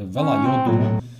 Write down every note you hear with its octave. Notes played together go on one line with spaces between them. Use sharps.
C4
C#4
C4
A2 F#3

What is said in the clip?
veľa jodu